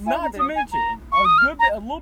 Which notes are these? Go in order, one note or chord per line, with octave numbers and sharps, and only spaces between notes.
G#5
A#5
D#6
G#5
A#5
C#6
D#6
F6
A#5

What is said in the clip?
not to mention, a good bit, a little